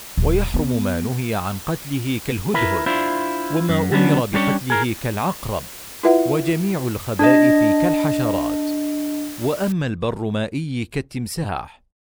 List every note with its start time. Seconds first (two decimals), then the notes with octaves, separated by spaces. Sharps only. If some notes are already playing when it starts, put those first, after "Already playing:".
0.17 D1
0.54 B3
2.54 E4 A#4 B4
2.86 D4 E4 F4 C5
3.68 F#2
3.92 D3 F#3 G3 B3 C#4 D4
4.34 G3 C#4 D4 G4 C#5
4.70 G#4 A#4
6.03 E4 F4 A#4 B4 E5 F#5
7.19 D4 D#5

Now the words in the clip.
ويحرم ما نهي عن قتله كالهدهد وما أمر بقتله كالعقرب وجميع الخبائث كالحشرات. وأما البر مائي كالتمساح